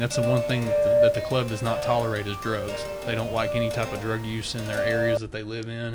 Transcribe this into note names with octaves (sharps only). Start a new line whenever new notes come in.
D4
C4
A3
A#3
D3 G3
D#4
C4
C4
D3 F3 A3 D4
D#4
F4
G4
C5
A#2 G3 A#4
A4
C4
D#4
D4
A#2 A3 A#3
C4
A#3
D#4
D4
D3 A3 C4
A#3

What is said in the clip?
That's the one thing that the, that the club does not tolerate is drugs. They don't like any type of drug use in their areas that they live in